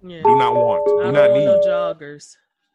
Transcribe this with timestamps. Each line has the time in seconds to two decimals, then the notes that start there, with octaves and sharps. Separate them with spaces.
0.25 G#4 A5
0.55 D5
0.86 G#4
1.17 D5
1.47 D5